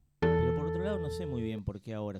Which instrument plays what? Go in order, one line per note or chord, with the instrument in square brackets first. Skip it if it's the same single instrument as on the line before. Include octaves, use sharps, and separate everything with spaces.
[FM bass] E2 [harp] A4